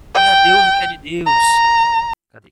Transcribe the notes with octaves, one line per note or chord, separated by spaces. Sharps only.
G5
A#5